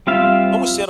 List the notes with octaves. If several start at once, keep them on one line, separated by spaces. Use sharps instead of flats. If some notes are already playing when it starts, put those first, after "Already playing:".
G3 C4 F4 E5 F5